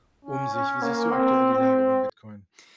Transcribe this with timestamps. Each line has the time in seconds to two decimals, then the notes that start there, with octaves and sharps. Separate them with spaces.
0.25 C#4
0.54 C#4
0.82 A#3
1.12 C4
1.54 C4